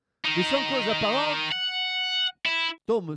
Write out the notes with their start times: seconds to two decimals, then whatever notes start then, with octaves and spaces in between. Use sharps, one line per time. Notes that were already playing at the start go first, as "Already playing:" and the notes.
0.25 D#3 D#4
1.52 F#5
2.46 E4